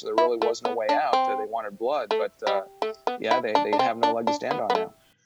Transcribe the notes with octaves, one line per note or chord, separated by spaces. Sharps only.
E4
A3
B3
D4
C4
A3
G3
A3
B3
E4
D4
D4
C4
D4
D4
B3
B3
A3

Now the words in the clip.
So there really wasn't a way out. they wanted blood, but yeah, they they have no leg to stand on now.